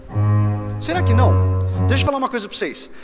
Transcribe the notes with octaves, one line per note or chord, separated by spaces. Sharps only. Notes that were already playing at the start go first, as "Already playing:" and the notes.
G#2
F#2
F#2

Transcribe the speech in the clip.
Será que não? Deixa eu falar uma coisa para vocês.